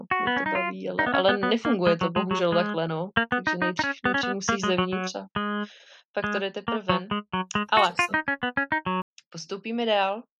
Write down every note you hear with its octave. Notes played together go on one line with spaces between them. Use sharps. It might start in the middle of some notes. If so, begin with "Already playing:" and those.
F#4
B3
C#4
D#4
F4
D#4
B3
C#4
B3
B3
A#3
G#3
F#3
G#3
F#3
G#3
A#3
B3
D#4
D#4
D#4
C#4
B3
C#4
B3
A#3
G#3
F#3
F#3
G#3
G#3
A#3
F#3
G#3
F#3
G#3
F#4
F4
D#4
C#4
B3
C#4
D#4
F#3